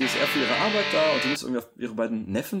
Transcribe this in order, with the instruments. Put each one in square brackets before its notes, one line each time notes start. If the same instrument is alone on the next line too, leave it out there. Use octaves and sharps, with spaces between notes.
[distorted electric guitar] G2 D3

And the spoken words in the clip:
Die ist eher für ihre Arbeit da und die muss irgendwie auf ihre beiden Neffen